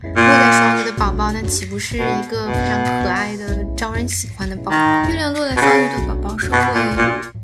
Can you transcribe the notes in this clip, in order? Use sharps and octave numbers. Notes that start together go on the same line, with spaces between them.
A#2
B2
B2
D#3
B2
C#3
B2
A#2
A#2